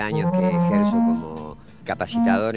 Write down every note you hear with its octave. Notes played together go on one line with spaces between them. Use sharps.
D#3
F3
F#3
F#3
F3
G#3
A#3
A#3